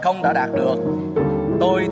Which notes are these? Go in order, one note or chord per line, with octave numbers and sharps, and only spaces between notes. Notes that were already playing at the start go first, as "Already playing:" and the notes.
Already playing: D#5
A2 F#3 A#3
G#2 F3 A#3 C#5
F#2 D#3 F#3
D#2 D3 G3 C4 A4
A2 F3 G#3